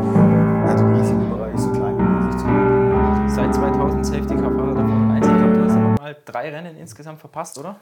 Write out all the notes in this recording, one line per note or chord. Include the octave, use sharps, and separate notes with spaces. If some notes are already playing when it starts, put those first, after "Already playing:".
Already playing: A2 G3 C#4 E4
A1
A2 G3 C#4 E4
B1
B2 G3 D4
B1
B2 G3 D4
C#2
C#3 G3 B3 E4
C#2
C#3 G3 B3 E4
A2
F#3 A3 D4 A4
A2